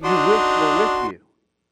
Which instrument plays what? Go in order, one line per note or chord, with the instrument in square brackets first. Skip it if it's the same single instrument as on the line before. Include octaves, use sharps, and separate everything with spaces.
[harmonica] D4 D#4 [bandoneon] F#4 C6